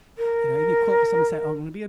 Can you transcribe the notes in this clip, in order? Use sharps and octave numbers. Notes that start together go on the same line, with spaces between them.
A#4